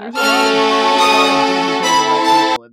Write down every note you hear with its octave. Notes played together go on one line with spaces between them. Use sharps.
A3 C#4 F#4 A4 F6
D#6
C4 E4 A4 B5
A5